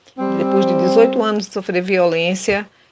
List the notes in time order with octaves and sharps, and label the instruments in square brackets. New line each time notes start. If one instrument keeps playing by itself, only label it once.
[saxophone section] G3 C4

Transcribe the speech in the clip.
Depois de 18 anos de sofrer violência,